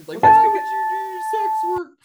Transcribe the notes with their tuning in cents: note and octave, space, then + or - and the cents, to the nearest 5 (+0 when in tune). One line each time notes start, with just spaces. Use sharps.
A5 -15